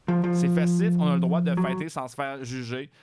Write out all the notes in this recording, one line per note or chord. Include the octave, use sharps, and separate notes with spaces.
F3
F3
F#3